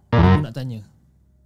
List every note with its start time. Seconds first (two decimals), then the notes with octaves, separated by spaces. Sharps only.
0.13 A#2
0.18 E2
0.23 F#2